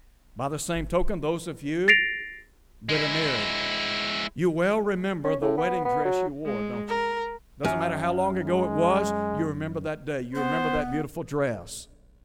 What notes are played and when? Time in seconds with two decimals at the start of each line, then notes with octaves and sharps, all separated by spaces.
1.88 A6 A#6 C7 D7 F7
2.89 G#3 E4
5.24 C#4
5.41 A2
5.57 B3
5.85 B3
6.05 F#3
6.45 G#3
6.89 A#4
7.64 F#2
8.45 G#3
10.35 B3 C5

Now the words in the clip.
By the same token, those of you that are married, you well remember the wedding dress you wore, don't you? Doesn't matter how long ago it was, you remember that day. You remember that beautiful dress.